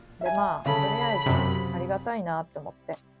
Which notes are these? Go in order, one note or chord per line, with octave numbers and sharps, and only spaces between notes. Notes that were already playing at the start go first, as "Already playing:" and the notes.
E5 G#5
C#3 A4 B5
F#2 C3